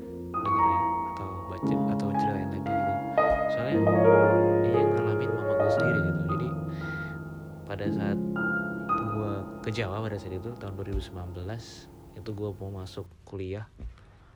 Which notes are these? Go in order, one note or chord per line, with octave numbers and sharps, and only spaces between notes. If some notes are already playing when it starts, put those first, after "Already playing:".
Already playing: F2 F3 A#3
D#6
C#6
A#5
C#3 G#3
G#5
F5
D#5
G#2 F3 A#3
D#5
C#5
A#4
G#4
F4
G#4
G#4
C#5
D#5
F2 D#3 A#3 F6
D#6
F6
C#3 F3 G#3
F6
D#6